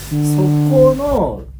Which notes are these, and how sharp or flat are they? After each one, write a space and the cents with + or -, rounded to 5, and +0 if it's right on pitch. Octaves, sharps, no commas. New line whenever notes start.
D3 +15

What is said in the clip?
そこの